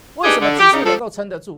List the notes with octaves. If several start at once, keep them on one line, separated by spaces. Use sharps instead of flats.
D4 D#4 G4 G#4 B4
D3
G4
C#3 D#4
F3 A4